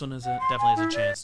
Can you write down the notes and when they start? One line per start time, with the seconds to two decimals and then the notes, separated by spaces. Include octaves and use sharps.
0.24 F#5
0.40 C6
0.59 G#5
0.76 E4
0.94 D5